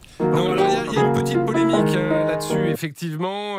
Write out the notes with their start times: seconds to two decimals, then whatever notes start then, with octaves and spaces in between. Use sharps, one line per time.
0.19 D#3 F#3 A#3
0.58 G4
0.96 C#3 F#3 A#3 G#4
1.34 F4
1.54 E4
1.73 D#3 G#3
2.10 D#4
2.50 D#3 G3 A#3